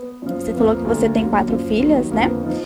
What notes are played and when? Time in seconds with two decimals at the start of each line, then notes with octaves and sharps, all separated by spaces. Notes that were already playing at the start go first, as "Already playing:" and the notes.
Already playing: B3
0.22 F#2 F3
0.53 F2 F3 B3
0.69 A#3
0.84 D2 D3 F#3 A#3
1.17 D#2 D3 F#3
1.48 F#2 F3
1.79 D#2 D#3 F#3
2.11 F2 D3 F3 A#3
2.27 B3
2.42 F3 D#4